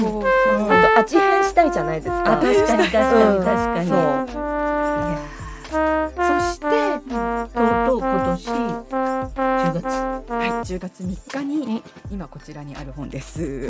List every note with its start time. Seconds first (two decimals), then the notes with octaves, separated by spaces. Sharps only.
0.24 C5
0.70 A4
1.15 G4
1.61 F4
2.07 F4
2.53 D#4
2.98 C4
3.44 A#3
3.90 C4
4.35 D4
5.73 D#4
6.18 F4
6.63 D4
7.10 A#3
7.56 A#3
8.01 C4
8.47 A#3
8.92 C4
9.38 C4
9.84 C4
10.30 A#3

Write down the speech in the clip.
そうそう、うんあと味変したいじゃないですあか。確かに確かうん。に確かに。そう。いやーそして、とうとう今年 10月。はい、10月3日にに今こちらにある本です。